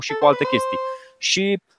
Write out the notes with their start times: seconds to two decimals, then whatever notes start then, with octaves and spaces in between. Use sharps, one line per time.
0.09 A4
0.21 C5
0.33 B4
0.45 C5